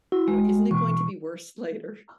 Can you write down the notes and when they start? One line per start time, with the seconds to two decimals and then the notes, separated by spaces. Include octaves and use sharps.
0.12 E4 F#4
0.28 G#3
0.71 B2 E3 C#6